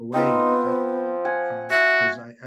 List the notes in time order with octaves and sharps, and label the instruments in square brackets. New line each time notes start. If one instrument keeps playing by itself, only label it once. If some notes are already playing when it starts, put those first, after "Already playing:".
[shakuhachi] B3 [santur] C4 F4 C5 [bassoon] D#4
[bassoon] F3
[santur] F#5 G#5
[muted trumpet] F#4 [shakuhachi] E5